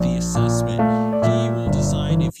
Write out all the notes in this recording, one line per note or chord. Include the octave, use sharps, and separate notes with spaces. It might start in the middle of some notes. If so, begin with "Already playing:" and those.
Already playing: A#1
A#2
A3 F5
D5
A#2 E5
G1
E3